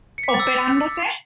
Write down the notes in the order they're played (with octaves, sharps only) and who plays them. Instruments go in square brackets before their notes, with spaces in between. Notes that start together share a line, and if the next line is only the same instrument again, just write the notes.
[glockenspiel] C#7
B6
D6
A6
E6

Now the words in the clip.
operándose